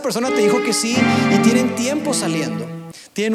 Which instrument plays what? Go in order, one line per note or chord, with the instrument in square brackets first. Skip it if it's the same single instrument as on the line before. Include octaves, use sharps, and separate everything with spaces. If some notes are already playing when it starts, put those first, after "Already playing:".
[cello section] D4 G#4
G#2 D3 A#3 C4 G4 F5
G3 A3
E3